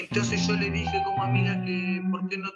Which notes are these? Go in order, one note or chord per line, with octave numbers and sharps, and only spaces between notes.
A#2
F2
E2
G5
B2
F#3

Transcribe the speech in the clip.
entonces yo le dije como amiga que por qué no